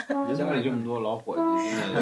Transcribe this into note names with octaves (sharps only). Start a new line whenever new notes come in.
C#4
E4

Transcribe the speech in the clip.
家里这么多老伙计，真的。